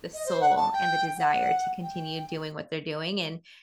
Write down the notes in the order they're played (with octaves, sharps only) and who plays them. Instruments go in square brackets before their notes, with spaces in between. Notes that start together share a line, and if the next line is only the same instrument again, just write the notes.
[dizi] D#5
C5
F#5
A5
G5
G5
F#5
G5